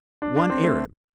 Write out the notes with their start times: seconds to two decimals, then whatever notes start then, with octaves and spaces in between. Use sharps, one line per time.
0.22 D4
0.36 D4
0.50 C4
0.64 A3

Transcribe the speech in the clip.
one Arab,